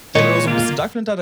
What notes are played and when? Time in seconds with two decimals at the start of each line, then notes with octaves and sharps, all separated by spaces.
0.15 A#2 G#3 C#5 D#5
0.47 A#3 F4